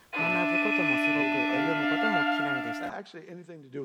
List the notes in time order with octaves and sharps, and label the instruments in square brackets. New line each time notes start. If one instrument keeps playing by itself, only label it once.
[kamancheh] D4 E5 [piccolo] D#7
[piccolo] F5